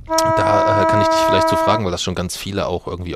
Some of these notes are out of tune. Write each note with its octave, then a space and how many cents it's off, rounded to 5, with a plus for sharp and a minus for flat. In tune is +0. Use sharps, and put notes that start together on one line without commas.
E4 -35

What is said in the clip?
da äh, kann ich dich vielleicht so fragen, weil das schon ganz viele auch irgendwie